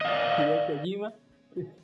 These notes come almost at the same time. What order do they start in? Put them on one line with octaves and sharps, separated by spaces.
D#5 F5 D5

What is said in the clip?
Hideo Kojima